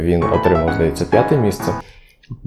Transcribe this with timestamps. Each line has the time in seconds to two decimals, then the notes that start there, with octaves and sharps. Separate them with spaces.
0.21 B1 A2 E3 A3 E4 C#6
0.33 B5
0.44 A5
0.55 E5
0.68 E2 C#3 G#3 F#5
1.12 G#2 E3 G#3 C#4 G#5
1.60 A2 E3 B3